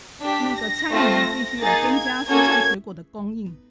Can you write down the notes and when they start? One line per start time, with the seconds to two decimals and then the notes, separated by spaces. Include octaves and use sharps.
0.23 D4 G4 B6
0.58 A#6
0.93 A3 C4 F4
1.61 A#3 D#4 G#4 A6
1.96 G#6
2.30 A#3 C#4 F#4 A4 G#6